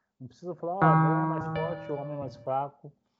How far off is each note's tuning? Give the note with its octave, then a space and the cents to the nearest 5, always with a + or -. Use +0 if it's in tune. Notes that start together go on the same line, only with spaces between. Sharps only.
D#3 +40
D5 -15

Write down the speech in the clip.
não precisa falar, ah, a mulher é mais forte, o homem é mais fraco.